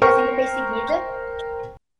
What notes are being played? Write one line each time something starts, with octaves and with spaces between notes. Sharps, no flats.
A#4 C5 G5 C#6